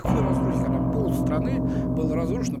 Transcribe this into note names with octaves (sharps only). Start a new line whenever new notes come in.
F1 B1